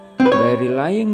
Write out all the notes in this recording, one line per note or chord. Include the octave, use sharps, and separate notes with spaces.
C4
B4
C#5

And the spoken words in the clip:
By relying